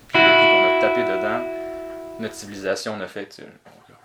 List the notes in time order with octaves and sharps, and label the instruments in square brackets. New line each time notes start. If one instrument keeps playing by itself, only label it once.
[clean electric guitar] E4 F#4